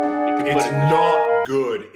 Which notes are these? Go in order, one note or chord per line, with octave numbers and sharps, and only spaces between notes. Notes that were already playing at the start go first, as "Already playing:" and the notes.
Already playing: D4 G#4 D5 F#5
A#4 D#5 G#5
A#4 F5 B5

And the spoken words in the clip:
it's put it not good.